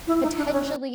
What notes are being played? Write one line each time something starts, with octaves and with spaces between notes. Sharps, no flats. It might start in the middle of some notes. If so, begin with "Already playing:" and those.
E4
D#4
D4
D4
C#4